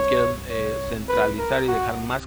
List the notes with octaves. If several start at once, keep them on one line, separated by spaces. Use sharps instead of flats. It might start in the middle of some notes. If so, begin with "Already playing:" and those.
Already playing: C#5
C#5
B4
A#4
F#4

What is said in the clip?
quieren eh, centralizar y dejar más